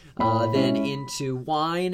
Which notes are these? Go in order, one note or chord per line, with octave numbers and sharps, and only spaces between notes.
A2 B5
G#3 C#4 E4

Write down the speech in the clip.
uh, then into wine.